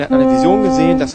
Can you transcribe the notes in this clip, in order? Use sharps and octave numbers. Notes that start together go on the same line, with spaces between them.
C4